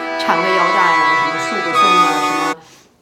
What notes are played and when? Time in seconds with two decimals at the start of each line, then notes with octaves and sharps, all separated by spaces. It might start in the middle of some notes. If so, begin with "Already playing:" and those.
Already playing: B3 E4 G4
0.35 B5 C#6
1.74 B3 D4 F#4 C#6 D#6
2.21 C#6 D#6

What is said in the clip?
缠个腰带呀，什么束个胸啊，什么